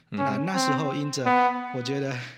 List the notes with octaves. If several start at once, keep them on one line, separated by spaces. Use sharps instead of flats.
C#4
C4
B3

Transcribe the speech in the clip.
嗯那那时候因着我觉得